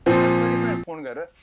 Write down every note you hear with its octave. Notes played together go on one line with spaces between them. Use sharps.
A#2 F3 C4